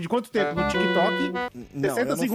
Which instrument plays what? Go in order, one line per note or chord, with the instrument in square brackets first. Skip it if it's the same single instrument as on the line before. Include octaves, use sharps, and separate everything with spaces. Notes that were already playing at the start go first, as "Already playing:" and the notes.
[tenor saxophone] D3
[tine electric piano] C#2 G#3 F#5 [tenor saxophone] D4
[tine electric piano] F#3 F4 F#4 [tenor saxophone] B4
[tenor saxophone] B3